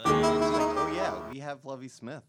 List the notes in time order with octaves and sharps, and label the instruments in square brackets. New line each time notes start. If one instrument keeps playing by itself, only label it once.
[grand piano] D#2 D#3 G#3 [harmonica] G4
[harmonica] E4
E4
E4
D#4
G4
E4